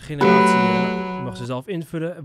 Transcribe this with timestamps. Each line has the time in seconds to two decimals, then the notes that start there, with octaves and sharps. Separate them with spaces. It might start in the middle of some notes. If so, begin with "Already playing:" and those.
0.21 F#3 A3 G4 B4